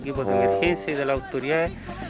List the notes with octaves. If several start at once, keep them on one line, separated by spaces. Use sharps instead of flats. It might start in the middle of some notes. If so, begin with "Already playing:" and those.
G2